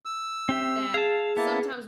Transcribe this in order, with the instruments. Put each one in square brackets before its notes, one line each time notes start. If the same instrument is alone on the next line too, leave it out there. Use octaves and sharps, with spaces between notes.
[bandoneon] E6
[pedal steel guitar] C4 G4 E5
[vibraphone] G#4 [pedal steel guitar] F5 A5
[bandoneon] A#3 E4 A5 [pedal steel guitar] B3